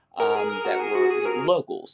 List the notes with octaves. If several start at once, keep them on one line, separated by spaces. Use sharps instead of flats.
A#4
G#4
A#4
F#4
G#4
F#4
G#4
A#4